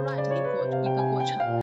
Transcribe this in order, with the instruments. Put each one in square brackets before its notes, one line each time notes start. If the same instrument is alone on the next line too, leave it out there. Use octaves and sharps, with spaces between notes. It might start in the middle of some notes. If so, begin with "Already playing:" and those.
Already playing: [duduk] C#3 [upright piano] C5
[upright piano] D5
C#5
B4
[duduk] C3 [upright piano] C5
[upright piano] F5
G5
G#5
G5
[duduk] A#2 [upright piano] F5